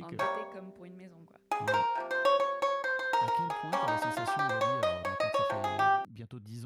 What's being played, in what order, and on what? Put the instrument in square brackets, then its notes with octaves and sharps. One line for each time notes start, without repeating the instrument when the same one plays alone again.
[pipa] C3 G3 A#3 C#5
G#4
C5
A#4
C3 F3 A#3
C5
C#5
C#5
C#5
C5
C5
A#4
A#4
G#4
C#3 G3 A#3 C#4
D#4
D#4
F4
G4
G4
C5
C#5
D#5
C#5
D#5
C#5
C3 F3
G#4
G4